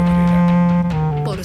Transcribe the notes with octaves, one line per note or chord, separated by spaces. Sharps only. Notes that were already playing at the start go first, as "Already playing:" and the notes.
Already playing: F3
F3
D#3
D3